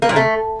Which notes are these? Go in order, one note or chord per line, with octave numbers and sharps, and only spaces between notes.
A#3
A#2
A3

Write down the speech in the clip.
When?